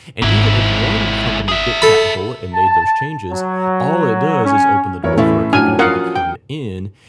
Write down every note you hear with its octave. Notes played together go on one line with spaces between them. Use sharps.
G#1 G#2 E4
G#4 E5
A4 B5
A5
F#3
C#4
E2 E4 A#4 C#5
A2 C#4 E4 A4 E5
A2 F3 F#3 D4 G#5 F6
C#4 F4 A#4 F5 F#5 D#6
G5